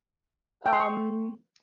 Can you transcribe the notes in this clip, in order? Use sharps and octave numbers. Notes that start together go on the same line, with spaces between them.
G5
C6
C#6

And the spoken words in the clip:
Ähm,